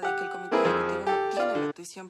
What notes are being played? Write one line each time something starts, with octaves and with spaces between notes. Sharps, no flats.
G4 F#5
A#3 C4 E4 G#4 A#4 B4
F2 F3 G#4 C5 E6
G4 A4
F4 D5
D3